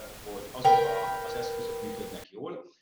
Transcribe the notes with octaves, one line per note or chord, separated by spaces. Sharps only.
A#4 B4 G5